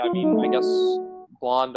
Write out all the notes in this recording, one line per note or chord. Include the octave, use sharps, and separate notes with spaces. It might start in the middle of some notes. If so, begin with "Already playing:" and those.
F4
F#3
D#4
A3
F#4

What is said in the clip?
I mean, I guess Blonde